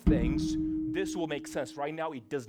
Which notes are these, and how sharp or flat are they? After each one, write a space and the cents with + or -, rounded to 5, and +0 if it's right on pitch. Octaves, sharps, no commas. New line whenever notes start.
D#4 +10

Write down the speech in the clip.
things, this will make sense. Right now, it does